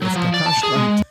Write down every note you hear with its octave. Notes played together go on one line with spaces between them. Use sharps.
F#3
F3
D5
A5
G#4
G#3